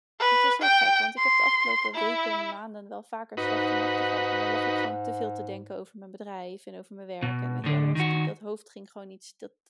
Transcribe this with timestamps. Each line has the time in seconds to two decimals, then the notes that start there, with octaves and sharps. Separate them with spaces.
0.20 B4
0.62 G5
1.18 C6
1.95 E4
3.37 G#2 D#4 F#4 B4
7.22 B2
7.64 A2 D3
7.95 D#3 F#4